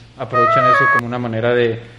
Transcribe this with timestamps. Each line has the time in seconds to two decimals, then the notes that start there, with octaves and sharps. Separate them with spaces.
0.34 D#5
0.47 E5
0.61 D#5
0.74 C#5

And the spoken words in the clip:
aprovechan eso como una manera de,